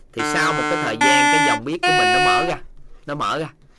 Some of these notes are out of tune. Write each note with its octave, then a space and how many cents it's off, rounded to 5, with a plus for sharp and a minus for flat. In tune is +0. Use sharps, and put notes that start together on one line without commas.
D3 +40
D4 -15
F#4 -30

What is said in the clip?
thì sau một cái thời gian, cái dòng biết của mình nó mở ra, nó mở ra,